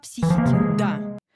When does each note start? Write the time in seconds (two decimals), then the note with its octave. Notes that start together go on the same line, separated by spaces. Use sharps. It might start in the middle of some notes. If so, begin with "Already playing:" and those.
0.23 E3
0.30 F3
0.38 A#3
0.46 C3
0.54 G#3